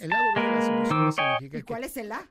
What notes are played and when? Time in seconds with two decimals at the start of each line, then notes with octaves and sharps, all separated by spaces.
0.12 A5
0.36 G#3 A#3 A#4 B4
0.90 D#3 C5 D6 E6
1.18 C#5 D#5 G5 G#5